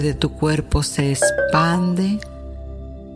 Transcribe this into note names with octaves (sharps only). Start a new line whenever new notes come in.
D5
C#5
D6
A#5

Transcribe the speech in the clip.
de tu cuerpo se expande